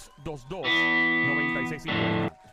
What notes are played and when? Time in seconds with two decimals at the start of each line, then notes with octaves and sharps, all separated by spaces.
0.64 E3 B3
1.88 F2 A2 D3